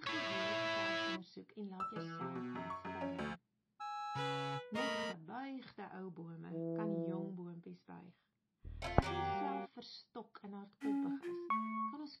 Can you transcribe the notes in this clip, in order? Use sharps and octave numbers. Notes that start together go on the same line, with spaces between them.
E4 C#5
E6
E3
C3
B2
F#2
C#6
F#2
C#4
D2
G#5 E6
C#3 B4
A3 A#3 A#4 D#5 B5 C#6
E3
D#1
A3 E4 F4
F2 D#3 F#3 A#3 B3 G4
G3
C#4
F4
A3 C#6